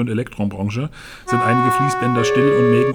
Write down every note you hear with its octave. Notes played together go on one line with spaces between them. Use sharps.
F#4
G#4 C#5 D5